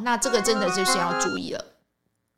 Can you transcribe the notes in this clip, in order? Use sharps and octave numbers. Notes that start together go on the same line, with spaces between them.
F#4 F6
C6
C4 C#6
F6
F#4 D#6
C#6
C4 C6
C#6
G#4 F6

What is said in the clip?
那这个真的就是要注意了。